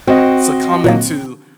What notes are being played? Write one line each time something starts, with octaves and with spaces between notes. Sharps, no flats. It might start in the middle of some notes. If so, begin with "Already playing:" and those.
C4 F#4 D#5
A#2 F#3 A#3